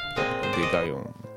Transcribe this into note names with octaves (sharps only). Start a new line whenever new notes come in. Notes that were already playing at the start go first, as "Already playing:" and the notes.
Already playing: F5
A#2 G#3 C4 D#5
C5
D5
D#5